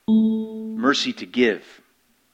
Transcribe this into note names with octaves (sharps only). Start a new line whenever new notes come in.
A3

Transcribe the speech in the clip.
mercy to give.